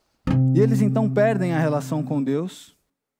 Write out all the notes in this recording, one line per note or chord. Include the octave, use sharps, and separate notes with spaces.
C3 C4